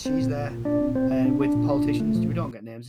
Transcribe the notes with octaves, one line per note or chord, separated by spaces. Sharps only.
C4 C5
A#2
A#2
A#2
A#2 D4 D5
C4
A#2 C4 C5
C4
D4
D4
A#2
D4
A#2
A3
F3
A#2